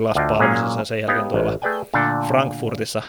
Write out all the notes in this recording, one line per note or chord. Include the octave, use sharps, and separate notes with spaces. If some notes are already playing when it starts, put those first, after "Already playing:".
D2 D3 F4 D#5 G5
A#2 F#3 G#3 A#3 C#4 G#4
B3 D#4 G4 A4 C#5 F5
A1
A3 G#4 B4 D5 G5 G#5
A#2 D3 A3 D4 A4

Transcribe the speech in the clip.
Las Palmasissa ja sen jälkeen tuolla Frankfurtissa